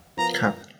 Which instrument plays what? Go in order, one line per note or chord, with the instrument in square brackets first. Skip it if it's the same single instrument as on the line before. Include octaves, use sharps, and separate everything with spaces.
[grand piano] F3 B3 F4 A#4 [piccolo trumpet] A#5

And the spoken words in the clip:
ครับ